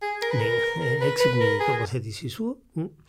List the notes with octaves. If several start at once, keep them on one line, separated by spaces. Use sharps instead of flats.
G#4
A#4
B4
A#4
A#4
B4
B4
A#4
G#4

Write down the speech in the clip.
Ναι, ε, έξυπνη η τοποθέτησή σου.